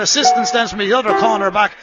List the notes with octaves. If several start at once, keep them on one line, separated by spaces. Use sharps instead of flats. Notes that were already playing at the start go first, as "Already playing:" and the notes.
A#4 F#5
E4 F4 G4